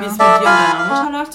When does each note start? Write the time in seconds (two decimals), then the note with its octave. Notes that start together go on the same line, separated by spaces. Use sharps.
0.20 A4 D5 E5
0.45 F4 F5 G#5 B5
0.78 F5
0.90 C#4